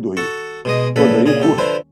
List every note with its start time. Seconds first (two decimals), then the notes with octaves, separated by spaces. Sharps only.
0.17 F#4 A4 A5 C#6
0.65 B2 G#3 D#5
0.96 A#1 A#2 C#3 A4 B4 B5
1.26 A#2 C#3 G#4
1.40 C2 G4 A4
1.58 D3 F3 E4 B4 C5